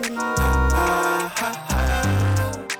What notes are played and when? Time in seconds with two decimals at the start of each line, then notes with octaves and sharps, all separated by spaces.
0.16 D#4 F#4 A#4 B4
0.69 D#4 F#4 B4